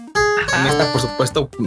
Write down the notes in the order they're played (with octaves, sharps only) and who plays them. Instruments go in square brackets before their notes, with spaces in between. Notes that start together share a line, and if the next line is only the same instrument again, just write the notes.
[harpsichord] G#4
C#5
D3
D4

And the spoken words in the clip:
En esta, por supuesto,